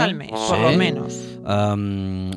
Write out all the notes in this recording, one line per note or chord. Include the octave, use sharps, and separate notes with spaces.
A2
B2 F#3 A3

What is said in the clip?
al mes, por Sí. lo menos.